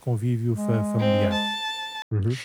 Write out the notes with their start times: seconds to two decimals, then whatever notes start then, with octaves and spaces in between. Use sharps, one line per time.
0.53 G#3
0.99 C4
1.32 A5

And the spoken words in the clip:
convívio fa familiar. Uhum.